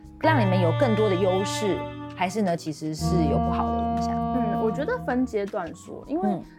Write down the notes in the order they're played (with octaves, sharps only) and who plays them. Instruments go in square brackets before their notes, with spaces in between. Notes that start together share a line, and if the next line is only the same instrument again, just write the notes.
[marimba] A#2 [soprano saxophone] D4
[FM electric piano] D#2 E3 [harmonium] A#3